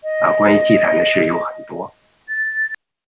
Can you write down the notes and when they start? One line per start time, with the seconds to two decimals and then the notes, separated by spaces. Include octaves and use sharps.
0.04 D#5
2.29 A6